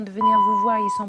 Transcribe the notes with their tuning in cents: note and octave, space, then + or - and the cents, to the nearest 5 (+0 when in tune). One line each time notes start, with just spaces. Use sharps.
B5 +15